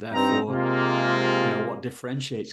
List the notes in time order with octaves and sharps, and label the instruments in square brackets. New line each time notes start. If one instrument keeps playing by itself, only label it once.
[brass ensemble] G2 D#4 A#5 [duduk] C4
[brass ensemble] C3 G#3 A#3 [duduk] F4